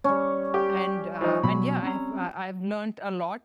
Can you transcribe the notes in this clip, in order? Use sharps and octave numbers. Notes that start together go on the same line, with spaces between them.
G3 C#4
G4
F3 D#4
B2 F#3 B5
C4 C#4 A#5